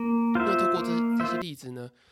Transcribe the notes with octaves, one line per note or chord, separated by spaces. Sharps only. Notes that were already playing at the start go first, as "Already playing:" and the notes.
Already playing: A#3
F4 C5 E5
A#3
F4 C5 E5